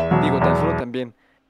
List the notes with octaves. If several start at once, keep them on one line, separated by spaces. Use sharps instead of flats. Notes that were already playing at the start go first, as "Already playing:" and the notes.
Already playing: E2 E5
B2 F#3
E2